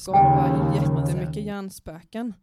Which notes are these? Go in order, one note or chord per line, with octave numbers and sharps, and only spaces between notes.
D#2 C#3 G5